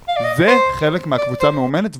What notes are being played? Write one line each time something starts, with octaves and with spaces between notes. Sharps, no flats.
F5
D5
D#5
C5
D5
C5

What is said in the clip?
זה חלק מהקבוצה מאומנת,